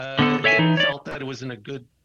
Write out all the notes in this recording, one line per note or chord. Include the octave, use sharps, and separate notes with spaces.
D3 B3 A4
A4 C#5 E5 G5 G#5
E3 D#4
C#5 D5